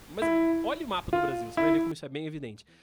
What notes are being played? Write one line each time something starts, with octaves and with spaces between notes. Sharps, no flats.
E4
F4
E4